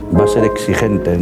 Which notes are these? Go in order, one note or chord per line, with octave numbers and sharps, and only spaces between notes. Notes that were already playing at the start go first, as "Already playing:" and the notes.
Already playing: G#2
G#4 C5
G#2 G#4 C5
F#3